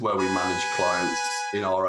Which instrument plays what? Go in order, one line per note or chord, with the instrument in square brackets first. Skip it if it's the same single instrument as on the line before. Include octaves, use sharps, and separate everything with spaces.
[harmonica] B4 G#5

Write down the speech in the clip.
where we manage clients in our